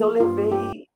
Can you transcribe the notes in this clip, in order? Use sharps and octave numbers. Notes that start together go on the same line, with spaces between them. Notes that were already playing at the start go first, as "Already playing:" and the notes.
Already playing: F3 A#3
G2 F4
G4